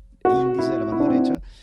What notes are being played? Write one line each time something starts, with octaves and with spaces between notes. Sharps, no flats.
F#4
E4
E4
D4
C4
D4